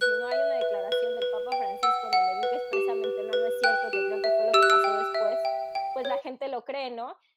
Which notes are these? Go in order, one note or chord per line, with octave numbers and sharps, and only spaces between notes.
B4 F#6
E5
B4
B4
B4
G5
F#5 E6
F#5
B4
G4
B4
B4
G5 F#6
G4
E5
G4 E6
F#6
E6
G5
E5
G5
G5
C#5